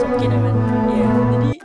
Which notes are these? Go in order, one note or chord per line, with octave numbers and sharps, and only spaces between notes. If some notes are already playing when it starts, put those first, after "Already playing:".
Already playing: B3 C#4
A2
A3 B3
A#2 A3 B3